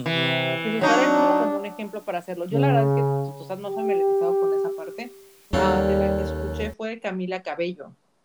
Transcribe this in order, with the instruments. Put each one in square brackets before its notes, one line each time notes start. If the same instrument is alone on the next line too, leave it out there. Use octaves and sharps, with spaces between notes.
[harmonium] C3 [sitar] E3
[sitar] F#3 D#4 [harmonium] D4
[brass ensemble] C#3
G4
[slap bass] D#2 [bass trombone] G3 [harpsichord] C#4 A4 F5